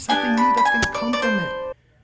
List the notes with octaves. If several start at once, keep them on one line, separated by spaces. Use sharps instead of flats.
B3 D4 G4 G#5
B5
B5
G#5
D5
D5
C5